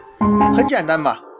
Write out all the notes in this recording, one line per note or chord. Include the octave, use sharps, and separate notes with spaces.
G#3 C6
C#4 G#5